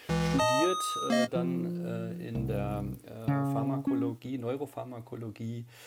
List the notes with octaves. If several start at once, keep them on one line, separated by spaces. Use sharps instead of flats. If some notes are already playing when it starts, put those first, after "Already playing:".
C#2 E3
D#5 A5 D#6
D#6
A#3 D#5
F3
C2
C#3
C#4